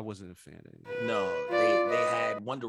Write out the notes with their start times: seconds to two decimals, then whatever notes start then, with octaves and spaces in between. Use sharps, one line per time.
0.88 B4
1.49 F4 D5
1.88 B4 D#5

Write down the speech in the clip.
wasn't a fan of any of those. no, they they had Wonder